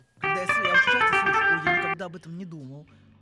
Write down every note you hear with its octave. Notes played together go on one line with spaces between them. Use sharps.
G4
D5
D5
C5
B4
A4
G4
G4
A4
G4
F4
G4